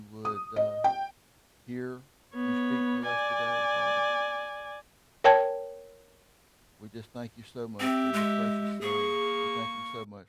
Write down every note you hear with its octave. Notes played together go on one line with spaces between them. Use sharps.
D#6
D#5
G5
B3 C#5
D5 G#5
A#4 C#5 G5 A5 G#6
C4 G4 E5
G#3
A#3 G#4 C#6